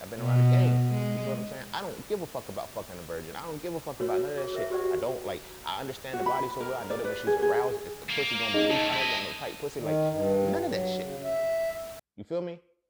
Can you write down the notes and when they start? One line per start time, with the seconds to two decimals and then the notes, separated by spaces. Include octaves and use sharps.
0.20 B2
0.90 G#3
4.00 F#4 A#4 B4 C#5
4.38 G#4 C#5
4.54 A#4 C5 E5
4.70 F#4 G4 C5 D5 F#5
6.13 F#4
6.26 B5
6.60 A#4
6.90 D5
7.04 B4
7.27 G#4
7.42 G#4
8.10 A#3
8.54 D#4 G#4 D#5
8.71 C#3 A3 A5
8.93 E4 D#5
9.78 D#3
10.10 G2
10.67 F#3
10.97 C#3
11.24 E5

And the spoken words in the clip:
I've been around the game. You feel what I'm saying? I don't give a fuck about fucking a virgin. I don't give a fuck about none of that shit. I don't like, I understand the body so well. I know that when she's aroused, it's the pussy gonna be loose. I don't want no tight pussy. Like, none of that shit. You feel me?